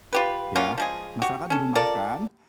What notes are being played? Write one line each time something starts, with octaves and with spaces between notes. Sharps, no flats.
F4 G4 B4
F#3 A#3 C#4 F4
F3 G#3 G#4
F#4 G4
C#4 A4
F4 A4 A#4 D5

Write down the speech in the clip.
Ya, masyarakat dirumahkan